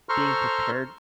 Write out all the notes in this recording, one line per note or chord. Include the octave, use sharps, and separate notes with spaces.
A4 C5 A#5 C6 C#6 F6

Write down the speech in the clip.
being prepared